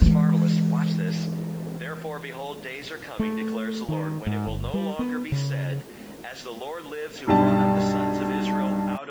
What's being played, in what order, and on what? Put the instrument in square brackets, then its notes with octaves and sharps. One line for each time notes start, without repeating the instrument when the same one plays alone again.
[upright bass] E3 G#3
[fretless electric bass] A3
D#3
G#2
G1
G3
B3
C#3
[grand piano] B1 G2 G3 A5